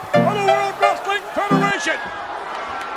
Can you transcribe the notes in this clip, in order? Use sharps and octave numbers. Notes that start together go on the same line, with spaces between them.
C3 F3 A#3 D5 F5
E5 G5
D5 F5
E3 G3 C4